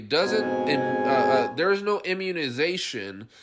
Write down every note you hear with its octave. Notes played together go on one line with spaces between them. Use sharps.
F2 G#2 B2 G#3 G#5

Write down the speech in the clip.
Doesn't uh, uh, there is no immunization